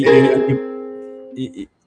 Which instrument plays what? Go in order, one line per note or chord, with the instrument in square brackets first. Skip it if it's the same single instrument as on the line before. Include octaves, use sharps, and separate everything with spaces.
[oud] C4 G#4 A#4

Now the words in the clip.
e, é... e,